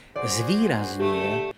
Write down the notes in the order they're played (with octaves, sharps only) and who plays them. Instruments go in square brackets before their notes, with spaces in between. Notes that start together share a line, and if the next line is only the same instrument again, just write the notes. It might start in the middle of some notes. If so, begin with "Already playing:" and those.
[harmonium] F#4 G#4 C5 [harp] D5
[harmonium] D3 [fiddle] A3 [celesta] G4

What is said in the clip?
zvýrazňuje